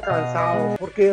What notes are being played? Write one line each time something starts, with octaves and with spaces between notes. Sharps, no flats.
F5
B2 D#5
D#5
G#3 B3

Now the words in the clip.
cansado, porque